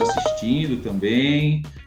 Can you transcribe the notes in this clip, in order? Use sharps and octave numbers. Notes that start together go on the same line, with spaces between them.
A#4
G5
F#5
D#5